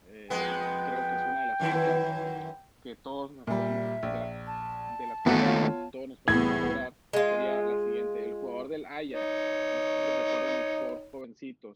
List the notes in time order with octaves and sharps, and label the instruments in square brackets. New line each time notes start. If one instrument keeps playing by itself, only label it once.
[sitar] F2 G#3 B3 [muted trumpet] G5
[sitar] F#2 D#3 E4
[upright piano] A#2 G3 [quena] E5
[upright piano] A#1
[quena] A5
[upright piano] G#1 E3 F#4 [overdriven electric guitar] D#2 A3 [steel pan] B3
[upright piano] F4 C#5
[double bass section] C2 B3 [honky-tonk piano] A2 [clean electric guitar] E3 G#4 [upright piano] G#6
[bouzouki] G#3 F4
[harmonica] D#4 C#5